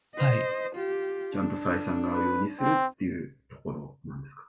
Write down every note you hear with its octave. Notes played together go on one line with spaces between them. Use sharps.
C5 D#5
F4 G4
D4
B4
C4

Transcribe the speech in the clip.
はい。ちゃんと採算が合うようにするっていうところなんですか？